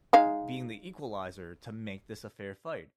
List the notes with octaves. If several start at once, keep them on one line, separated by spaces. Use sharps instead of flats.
G#3 D#4 F5